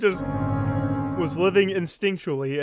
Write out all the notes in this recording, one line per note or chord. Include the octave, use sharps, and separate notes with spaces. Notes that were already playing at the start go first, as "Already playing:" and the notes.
G1 A2 D3 D#3 C4 C#4